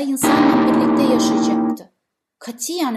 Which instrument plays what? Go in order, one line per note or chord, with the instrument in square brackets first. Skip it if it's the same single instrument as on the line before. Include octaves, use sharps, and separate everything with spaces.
[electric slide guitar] A#3 C#4 D#4 E4 G4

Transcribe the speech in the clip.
insanla birlikte yaşayacaktı? Katiyen